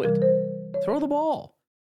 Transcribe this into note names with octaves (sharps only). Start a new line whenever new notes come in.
C3 E3 G3 A#4
C5
C#5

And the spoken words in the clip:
it. Throw the ball.